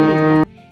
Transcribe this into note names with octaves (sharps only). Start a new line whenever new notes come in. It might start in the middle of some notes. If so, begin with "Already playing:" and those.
Already playing: D#3 D#4